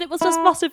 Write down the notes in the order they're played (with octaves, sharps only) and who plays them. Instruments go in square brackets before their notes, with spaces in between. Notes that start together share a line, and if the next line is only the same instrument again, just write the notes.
[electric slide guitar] E4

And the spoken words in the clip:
it was just must have